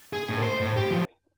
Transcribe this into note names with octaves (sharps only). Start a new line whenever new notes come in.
G#4
A2
C5
A2
G4
F3 F#3